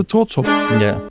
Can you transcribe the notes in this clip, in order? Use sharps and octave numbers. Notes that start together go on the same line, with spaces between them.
G#3 D4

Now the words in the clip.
te trots op. Ja.